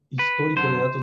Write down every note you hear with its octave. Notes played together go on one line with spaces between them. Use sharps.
B4
F#2 D3 F#3 C5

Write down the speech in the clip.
histórico de datos